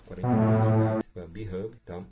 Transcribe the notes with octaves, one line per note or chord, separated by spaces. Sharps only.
B2
A2